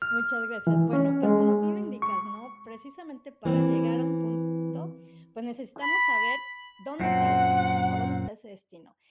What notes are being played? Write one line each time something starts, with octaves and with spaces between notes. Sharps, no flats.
F6
E3
C#4
G#3
C#6
E3 A#3 C4
B5
F#2 A#2 C4 F#5